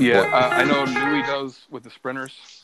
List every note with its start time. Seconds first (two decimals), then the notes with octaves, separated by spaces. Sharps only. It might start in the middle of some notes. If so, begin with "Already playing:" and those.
Already playing: D#3
0.24 G#4
0.52 F4
0.64 G#4
0.96 G#4
1.06 A#4